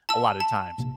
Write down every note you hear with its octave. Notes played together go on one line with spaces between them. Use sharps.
A5 E6
A5
A#1 C3 A#3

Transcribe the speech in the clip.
a lot of times.